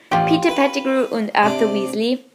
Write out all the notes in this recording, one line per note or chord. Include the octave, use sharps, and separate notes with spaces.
A1 F4 G4
B4
C3 D4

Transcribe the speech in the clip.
Peter Pettigrew und Arthur Weasley,